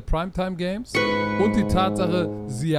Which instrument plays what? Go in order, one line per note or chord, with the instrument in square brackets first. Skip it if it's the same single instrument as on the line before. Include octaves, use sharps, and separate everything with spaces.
[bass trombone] G#2 [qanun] B4 C#6